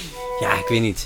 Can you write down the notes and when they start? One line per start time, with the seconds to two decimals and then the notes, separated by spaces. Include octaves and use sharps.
0.15 B4 F#5
0.29 F#5
0.41 E5
0.65 D5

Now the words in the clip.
ja, ik weet niet.